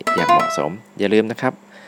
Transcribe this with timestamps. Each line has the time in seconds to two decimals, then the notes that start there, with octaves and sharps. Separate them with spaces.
0.07 E5
0.18 B4
0.29 F4
0.39 E5